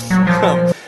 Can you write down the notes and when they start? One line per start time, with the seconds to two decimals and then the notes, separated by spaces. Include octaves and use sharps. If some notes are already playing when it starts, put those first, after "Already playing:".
Already playing: A#2
0.11 F#3
0.27 F3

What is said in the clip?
Um,